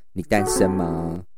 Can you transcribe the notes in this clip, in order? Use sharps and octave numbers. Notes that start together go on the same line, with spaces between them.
F#4
A4
C4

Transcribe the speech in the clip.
你单身吗？